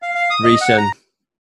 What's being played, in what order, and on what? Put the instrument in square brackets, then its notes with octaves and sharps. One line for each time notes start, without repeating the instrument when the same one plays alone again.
[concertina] F5
F5
D#6
D#5
F#5
A#5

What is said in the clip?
Ri Shin.